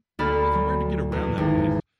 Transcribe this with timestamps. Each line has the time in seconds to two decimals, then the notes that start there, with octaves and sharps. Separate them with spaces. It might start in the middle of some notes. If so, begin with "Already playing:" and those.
0.19 D2 A#3 A4 B5 F6
0.55 F#3
1.12 E2
1.38 G#1 E2